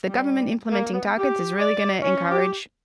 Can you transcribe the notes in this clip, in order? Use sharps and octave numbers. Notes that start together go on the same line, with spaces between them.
G3
A#3
B3
G4
D5
C#4
G4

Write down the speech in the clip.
The government implementing targets is really going to encourage